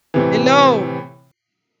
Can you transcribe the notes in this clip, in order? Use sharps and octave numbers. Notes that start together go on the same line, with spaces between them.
A2 C3 E3